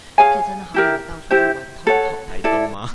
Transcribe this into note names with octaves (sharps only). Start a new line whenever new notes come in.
G#4 C#5 F5 G#5
E4 G4 A#4
E4 G4 C5
A4 C#5 F#5
E4 A4 D5